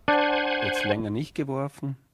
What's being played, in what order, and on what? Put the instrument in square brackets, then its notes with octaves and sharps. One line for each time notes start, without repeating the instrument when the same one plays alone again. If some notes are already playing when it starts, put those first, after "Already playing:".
[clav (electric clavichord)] D4 [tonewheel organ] C5 F#5 G#5